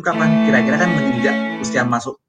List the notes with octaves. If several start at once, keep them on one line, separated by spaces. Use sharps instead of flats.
E3 A3
A3 C#4
A3 C#4
E3 A3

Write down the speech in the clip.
kapan? Kira-kira kan menginjak usia masuk